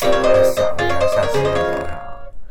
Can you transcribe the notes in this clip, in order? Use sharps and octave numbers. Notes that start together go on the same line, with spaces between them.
A#2 G3 C4 C#5 F5
C#5 F5
C5 D#5
C5 D#5
C5 D#5
F4 G#4
C#5 F5
C5 D#5
C5 D#5
A#4 C#5
C#3 F3 G#3 G#4 C5
C5 D#5
C#5 F5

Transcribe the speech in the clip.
还想了一下下期要聊啥，